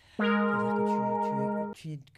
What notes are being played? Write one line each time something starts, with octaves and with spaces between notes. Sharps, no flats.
G#3 A#4